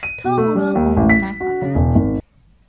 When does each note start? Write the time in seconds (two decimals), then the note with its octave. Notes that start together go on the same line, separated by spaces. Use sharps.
0.03 D#7
0.24 B2
0.38 A3
0.55 G3
0.75 D#2
0.97 A1
1.10 B6
1.40 F#4
1.62 C#3
1.75 E1
1.95 G#1